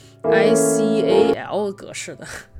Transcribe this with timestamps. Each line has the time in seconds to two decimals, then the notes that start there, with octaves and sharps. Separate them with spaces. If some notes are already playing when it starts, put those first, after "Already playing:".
0.24 E3 A3 A#3 E4 A#4
0.46 C#4
1.08 A3 C#4 F4 A#4